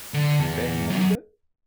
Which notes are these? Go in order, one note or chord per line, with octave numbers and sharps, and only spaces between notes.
D3
E2
F#2